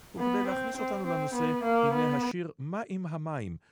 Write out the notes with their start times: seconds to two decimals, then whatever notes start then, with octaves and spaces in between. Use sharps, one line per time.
0.18 B3
0.47 C4
0.77 C4
1.06 C4
1.34 B3
1.64 A#3
1.93 B3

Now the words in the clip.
וכדי להכניס אותנו לנושא, הנה השיר "מה עם המים"